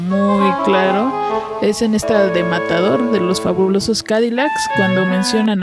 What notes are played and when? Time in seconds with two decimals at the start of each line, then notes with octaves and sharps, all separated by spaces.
0.10 C#5
0.28 C5
0.40 C#4
0.58 E4
0.71 G#4
0.85 C4
1.12 G#4
1.29 A3
2.02 A2 C#5 D5 E5
4.37 A5
4.70 C#5
5.08 B3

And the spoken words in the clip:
muy claro es en esta de Matador de los fabulosos Cadillacs cuando mencionan